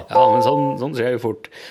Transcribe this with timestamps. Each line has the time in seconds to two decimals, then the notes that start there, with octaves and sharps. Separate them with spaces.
0.15 C5 A5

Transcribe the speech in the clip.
Ja, men sånn, sånn skjer jo fort.